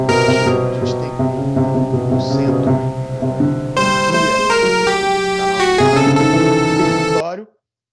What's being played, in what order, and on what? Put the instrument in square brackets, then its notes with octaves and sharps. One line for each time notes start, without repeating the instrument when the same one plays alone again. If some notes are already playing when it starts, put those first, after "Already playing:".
Already playing: [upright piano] C3
[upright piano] B2 [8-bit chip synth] A#4
[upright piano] C3
B2
B2
C3
C#3
C3
C3
B2
C3
C#3
B2
C3
C3
D3
[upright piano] G3 [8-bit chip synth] C5
[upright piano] A3 [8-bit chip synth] C5
[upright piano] G#3
[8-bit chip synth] A#4
[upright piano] F#3
[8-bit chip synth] G4
F#4
[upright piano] C3 [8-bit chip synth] G#4
[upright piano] C#3 [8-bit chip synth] A4
[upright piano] D3
[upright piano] D#3 [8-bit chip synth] A4
[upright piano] E3
D#3
E3
D#3